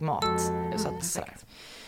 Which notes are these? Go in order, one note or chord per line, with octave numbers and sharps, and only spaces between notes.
F2 G#3 F#4 A4 E6